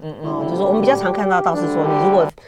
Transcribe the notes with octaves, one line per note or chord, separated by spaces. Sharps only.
D2 D3 G3 E4
G4
D2 D3 G3 D4
G4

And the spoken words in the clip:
嗯嗯，就是说我们比较常看到，倒是说你如果